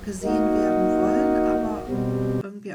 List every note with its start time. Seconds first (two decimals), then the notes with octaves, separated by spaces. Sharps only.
0.23 A#3 D#4 F#4
1.88 B2 G3 C4